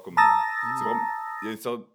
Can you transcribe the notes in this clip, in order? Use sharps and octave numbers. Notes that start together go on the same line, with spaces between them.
A5 A#5 D#6 E6 A6 A#6